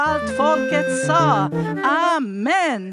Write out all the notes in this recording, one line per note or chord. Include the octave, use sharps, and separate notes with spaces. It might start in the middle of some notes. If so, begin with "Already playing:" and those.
E2 D5
A3
C5
A3
C4
F3
C4
D3
D3
D4
E3 A#4
D4 A4
G4
D4 E4
E4